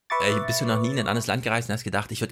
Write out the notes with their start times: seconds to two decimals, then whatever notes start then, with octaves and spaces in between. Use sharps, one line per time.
0.10 B4 E5 C#6 D6 A6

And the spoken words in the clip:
Äh, Bist du noch nie in ein anderes Land gereist und hast gedacht, ich würde